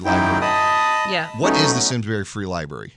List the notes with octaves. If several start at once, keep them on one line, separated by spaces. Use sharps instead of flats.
F#2 F#3 D#4 E4 G5
D#5 A5 B5 D#6
F#3 A3 B3 C#4 D#4